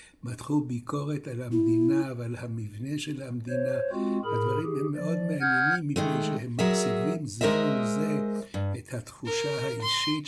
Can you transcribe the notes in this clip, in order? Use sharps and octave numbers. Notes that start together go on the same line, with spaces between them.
E4
C5 C#5
G#3 C4 F4 F#4
A2 G#4 A#4 B5
G4 G#4
F3 D5
F#5 F6 G6 G#6
D#3 G#3 A3
F#3 G#4 A#4 E5
G#3 A#4 C5 D#5 E5
G2
A#4
C6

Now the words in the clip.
מתחו ביקורת על המדינה ועל המבנה של המדינה. הדברים הם מאוד מעניינים מפני שהם מציבים זה מול זה את התחושה האישית